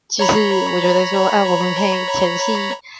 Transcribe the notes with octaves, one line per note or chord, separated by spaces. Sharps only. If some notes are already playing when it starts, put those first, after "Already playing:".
C#5 A#5 B5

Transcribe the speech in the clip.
其实我觉得说，哎、呃，我们可以前戏